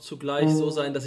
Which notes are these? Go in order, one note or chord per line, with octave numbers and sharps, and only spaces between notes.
D#3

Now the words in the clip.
zugleich so sein, dass